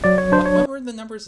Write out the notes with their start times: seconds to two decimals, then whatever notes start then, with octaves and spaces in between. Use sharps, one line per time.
0.04 F#3 D5
0.18 C#5
0.32 D4 C5
0.46 C#5